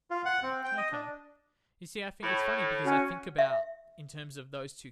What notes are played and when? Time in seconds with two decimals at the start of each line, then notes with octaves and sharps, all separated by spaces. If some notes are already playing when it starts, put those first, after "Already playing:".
0.11 F4
0.25 F#5
0.43 C4
0.64 G5
0.77 D#5
0.92 D4
2.23 A2
2.83 C#4 F#4
3.38 E5